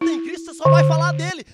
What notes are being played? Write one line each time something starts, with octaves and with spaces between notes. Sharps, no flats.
E4
D3